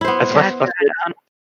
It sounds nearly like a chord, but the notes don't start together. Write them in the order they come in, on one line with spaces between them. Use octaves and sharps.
E4 C5 B3